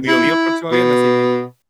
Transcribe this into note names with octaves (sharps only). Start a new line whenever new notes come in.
E4
B2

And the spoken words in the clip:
bio bio el próximo viernes, así que.